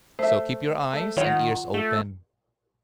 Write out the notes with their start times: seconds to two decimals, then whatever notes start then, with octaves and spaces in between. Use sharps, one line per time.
0.19 A3 C5 E5
0.93 A3
1.17 D#3 F4 C#5 F#5
1.74 A3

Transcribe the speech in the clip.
So keep your eyes and ears open